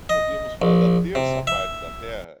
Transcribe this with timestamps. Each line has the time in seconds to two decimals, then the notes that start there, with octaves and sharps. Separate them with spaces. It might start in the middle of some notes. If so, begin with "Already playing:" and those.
0.09 D#5
0.62 A#1
1.15 C3
1.47 E5